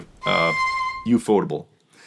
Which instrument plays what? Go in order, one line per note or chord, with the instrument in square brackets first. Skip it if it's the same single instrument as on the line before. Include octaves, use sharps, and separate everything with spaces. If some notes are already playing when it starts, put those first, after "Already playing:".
[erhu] C6